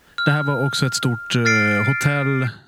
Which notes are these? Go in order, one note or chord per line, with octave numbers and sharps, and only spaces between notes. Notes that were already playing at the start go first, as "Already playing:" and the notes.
F6
F6 A6 C7 D7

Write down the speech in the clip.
Det här var också ett stort eh, hotell